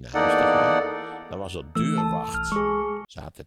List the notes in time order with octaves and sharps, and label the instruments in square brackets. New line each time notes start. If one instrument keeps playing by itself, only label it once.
[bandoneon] E2 A#3 D#4 A4 D5 F#5
[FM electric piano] E3 A3 [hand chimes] E6
[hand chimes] A5
[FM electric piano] B1 F6
[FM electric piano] G#3 [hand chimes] G#4 C#6